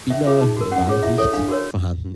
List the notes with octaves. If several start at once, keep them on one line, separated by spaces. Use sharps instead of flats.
C#4 E5
F4 G#4 C#5
D#4
F#4 A#4
C#4 F#5
F4 G#4 C#5
E4 E5
A4 C#5
D4 F5
F#4 A#4 C#5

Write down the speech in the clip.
Biller war noch nicht vorhanden